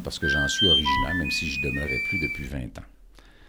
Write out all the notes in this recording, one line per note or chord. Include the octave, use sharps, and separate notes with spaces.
G6
G7
B5
A6
D#7
A#6
D7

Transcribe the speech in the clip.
parce que j'en suis originaire, même si je demeurais plus depuis 20 ans.